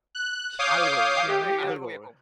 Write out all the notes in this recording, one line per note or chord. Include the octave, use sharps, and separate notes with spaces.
F#6
C#5 F5 D6 D#6 G6 C7
G4